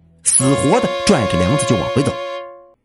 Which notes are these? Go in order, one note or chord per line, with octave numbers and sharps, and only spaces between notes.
F4 C#5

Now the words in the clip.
死活的拽着梁子就往回走。